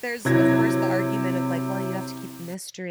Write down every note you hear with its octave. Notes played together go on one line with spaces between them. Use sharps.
C3 F#3 E4 G#6 A#6